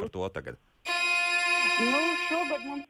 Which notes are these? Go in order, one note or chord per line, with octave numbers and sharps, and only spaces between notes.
F4 D#7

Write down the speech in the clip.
par to tagad. Nu, šogad mums